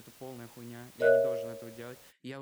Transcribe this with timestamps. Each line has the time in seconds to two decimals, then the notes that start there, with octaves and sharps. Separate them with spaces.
1.00 A#4 C#5 D#5 E5 F#6